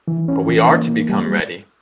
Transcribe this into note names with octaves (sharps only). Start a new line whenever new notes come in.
E3
C#4
E3
A#3
A#3
G3